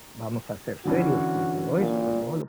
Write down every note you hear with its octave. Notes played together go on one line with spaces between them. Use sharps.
D3 E3 C#4 F#4
A#2